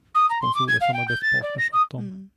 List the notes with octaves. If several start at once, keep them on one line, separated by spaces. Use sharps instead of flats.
D#6
A#5
C6
D6
G#6
F5
G5
G6
A6
D5
A#6
D#6